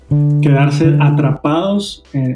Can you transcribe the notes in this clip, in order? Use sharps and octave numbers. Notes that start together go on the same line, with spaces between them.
D3
D3